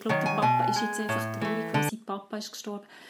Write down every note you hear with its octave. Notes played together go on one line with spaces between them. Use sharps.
D#3 F#3
G#5
B2 G#5
G#3
A2
E3 A3
D3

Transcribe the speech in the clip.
Schau, der Papa ist jetzt einfach traurig, weil sein Papa ist gestorben.